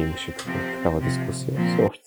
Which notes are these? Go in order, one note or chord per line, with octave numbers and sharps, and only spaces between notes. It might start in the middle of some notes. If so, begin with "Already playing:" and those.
Already playing: C4
C3 F3 C4
C3 F3
A#2 F3 C4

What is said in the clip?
имаше такава, такава дискусия. Все още,